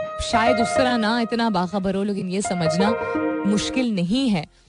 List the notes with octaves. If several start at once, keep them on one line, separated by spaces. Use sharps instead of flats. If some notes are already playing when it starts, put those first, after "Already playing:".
Already playing: D#5
F5
D#5
F5
D#5
F5
D#5
A#4
C5
A#4
D#4